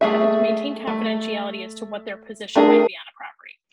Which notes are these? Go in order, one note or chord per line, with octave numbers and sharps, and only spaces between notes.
A3 G#4 E5
A3
A3 D4 G#4 A#4